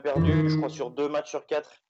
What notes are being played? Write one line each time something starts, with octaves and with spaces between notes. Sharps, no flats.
E3
F#2
D#3